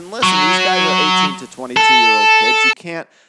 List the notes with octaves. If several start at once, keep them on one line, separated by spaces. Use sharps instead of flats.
F#3
A4